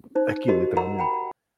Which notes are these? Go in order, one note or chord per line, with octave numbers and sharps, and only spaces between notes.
D#4 C5
F#4 G4 A#4 D#5 C6
A#4 F#5 A#5 C6 E6
F#5 G5 B5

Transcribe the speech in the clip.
aqui, literalmente.